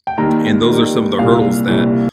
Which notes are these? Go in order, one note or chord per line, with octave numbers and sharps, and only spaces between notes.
G5
D#2 D#3 G3 A#5
D#2 D#3 G3
C2 A#2 G3 F5
C2 A#2 G3